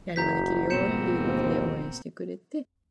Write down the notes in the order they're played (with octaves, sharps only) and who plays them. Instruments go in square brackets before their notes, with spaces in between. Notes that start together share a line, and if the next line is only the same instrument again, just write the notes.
[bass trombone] F#1 [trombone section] E4 F#4 [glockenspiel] A#5 G6 B6
[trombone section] G#2 F3 [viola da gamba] B2 A#3 C4 [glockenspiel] G6 C#7 E7
[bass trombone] D#2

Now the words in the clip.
やればできるよっていうことで応援してくれて、